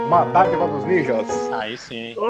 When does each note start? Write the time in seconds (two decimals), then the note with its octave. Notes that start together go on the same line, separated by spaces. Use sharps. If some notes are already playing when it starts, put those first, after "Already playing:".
Already playing: A#3 A#4
0.13 B2
0.36 D4 D5
0.45 B4
0.53 A#4
0.60 G#2 G#4
0.84 A#3
1.06 A#3
1.29 B3 G#4